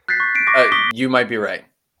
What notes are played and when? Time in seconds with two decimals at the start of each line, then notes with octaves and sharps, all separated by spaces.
0.08 F#6 G6 A6 B6 C7
0.20 C#6
0.35 B6 C7 D7
0.47 C#6 D6 A#6
0.72 C#6 D#6 B6 G7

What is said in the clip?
Uh, you might be right.